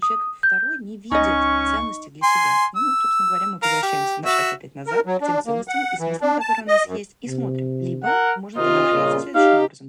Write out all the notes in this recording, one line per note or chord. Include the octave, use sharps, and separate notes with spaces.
D#6
G6
C#2 C#4 D#4 D#5 C#6
G#5 C6
E6
A#4 F5
G4
F#4 E5
A#4
F#3
D4
A#3
F#5
E3
D4
A5
D#5
F#2
C3
A#4 F#5
C3 D#3 F4 D#5
G2 A#2 C#3
D#4 G4 F5